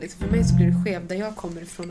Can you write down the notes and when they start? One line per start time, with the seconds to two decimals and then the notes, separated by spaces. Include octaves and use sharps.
0.21 E3
0.30 F3
0.40 C3
0.49 F3